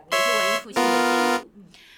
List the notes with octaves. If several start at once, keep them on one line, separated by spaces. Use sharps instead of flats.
C#5 E5 C6
B3 F4 A#4